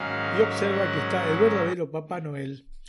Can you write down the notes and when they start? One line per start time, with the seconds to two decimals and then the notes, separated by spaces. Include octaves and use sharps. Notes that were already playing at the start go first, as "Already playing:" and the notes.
Already playing: G#2 D#3 F#3 C#4 F5
0.72 F#5